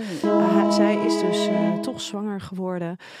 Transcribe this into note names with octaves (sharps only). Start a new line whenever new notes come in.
G#3 E4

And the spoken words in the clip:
Uh, hij- zij is dus eh, toch zwanger geworden.